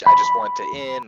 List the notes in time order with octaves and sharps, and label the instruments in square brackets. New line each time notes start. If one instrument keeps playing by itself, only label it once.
[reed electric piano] B5